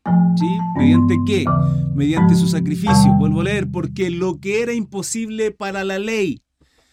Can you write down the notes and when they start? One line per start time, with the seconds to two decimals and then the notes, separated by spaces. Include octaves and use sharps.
0.06 A2 F3 A3 G#5
0.41 A5
0.59 A5
0.76 G2 E3 G#3 B3 B5
0.94 C6
1.12 C6
1.46 D#2 C#3 E3
2.16 G#2 F3 G#3 B5
2.86 E2 C3 D#3 G3 A5
3.03 G5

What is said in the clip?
¿Sí? ¿Mediante qué? Mediante su sacrificio. Vuelvo a leer, porque lo que era imposible para la ley,